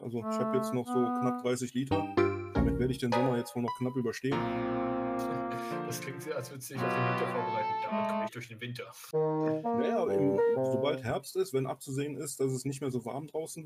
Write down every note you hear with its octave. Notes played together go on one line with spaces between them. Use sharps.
A3
B3
G2 D#4 G5 E7
G2 F4 G4 E6 D7
A1 D2 C3 C#4 A#4
B4 C5 D5 G#5 A#5 D#6
B5
B1 A#2 A#3 C4 F4 A#5
D3 F3 C5
B2 F#3 F4 G4
A4
G#3 A3
D#3
A#3
G2
A#4
C3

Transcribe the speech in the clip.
Also ich habe jetzt noch so knapp 30 Liter. Damit werde ich den Sommer jetzt wohl noch knapp überstehen. Das klingt sehr, als würdest du dich auf den Winter vorbereiten. Damit komme ich durch den Winter. Naja, im, sobald Herbst ist, wenn abzusehen ist, dass es nicht mehr so warm draußen